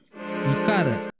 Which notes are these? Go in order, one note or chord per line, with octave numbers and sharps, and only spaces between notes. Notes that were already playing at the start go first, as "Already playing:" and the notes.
F3 G#3 D4 A4 C5